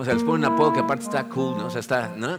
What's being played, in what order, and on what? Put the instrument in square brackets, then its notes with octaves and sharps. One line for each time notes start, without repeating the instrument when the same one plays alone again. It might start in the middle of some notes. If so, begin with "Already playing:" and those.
[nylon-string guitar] A#3
[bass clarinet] E4
G#3
F3
F3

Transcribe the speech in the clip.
O sea, les pone un apodo que aparte está cool, ¿no? O sea, está, ¿no?